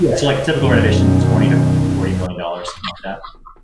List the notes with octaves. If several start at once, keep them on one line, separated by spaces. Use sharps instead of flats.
F#2 B2 D#3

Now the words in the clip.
yeah, so like a typical renovation, twenty to forty million dollars, something like that.